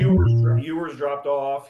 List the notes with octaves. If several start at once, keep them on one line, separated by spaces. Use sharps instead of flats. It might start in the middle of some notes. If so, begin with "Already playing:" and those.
C3
F#3
F2
A#2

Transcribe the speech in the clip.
Ewers, Ewers dropped off.